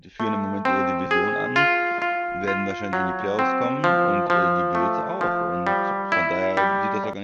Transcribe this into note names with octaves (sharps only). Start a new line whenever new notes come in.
A3
C4
G#4
F4
F4
F4
F#3
C4
F3
F3
A3
F3
G3
E4
G3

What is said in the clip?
führen im Moment ihre Division an, werden wahrscheinlich in die Playoffs kommen und äh, die Bills auch. Und von daher sieht das doch gar